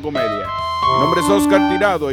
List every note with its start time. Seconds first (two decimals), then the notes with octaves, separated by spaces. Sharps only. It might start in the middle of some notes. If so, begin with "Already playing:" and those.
0.15 D#5 E5
0.48 C6
0.82 C3 C#6
1.17 D4
1.56 G5